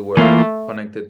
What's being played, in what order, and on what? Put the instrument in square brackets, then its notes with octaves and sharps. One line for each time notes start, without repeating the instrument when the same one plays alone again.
[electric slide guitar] E3 A#3 F4 [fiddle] A3